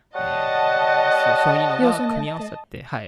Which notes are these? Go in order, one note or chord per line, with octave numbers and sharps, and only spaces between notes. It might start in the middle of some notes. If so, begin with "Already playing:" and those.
G3 C#5 D#5 F#5 A5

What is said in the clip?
えー、そそういうのが組み合わさって、はい。